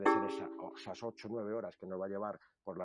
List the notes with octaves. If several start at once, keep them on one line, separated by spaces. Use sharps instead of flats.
C#4 E4 G4 G#4 D5 E6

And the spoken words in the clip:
de ser esa, esas 8 o 9 horas que nos va a llevar por la